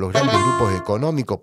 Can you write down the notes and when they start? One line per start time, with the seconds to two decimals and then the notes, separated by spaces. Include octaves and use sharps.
0.15 A3
0.21 C#4
0.27 A3
0.34 F4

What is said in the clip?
los grandes grupos económicos,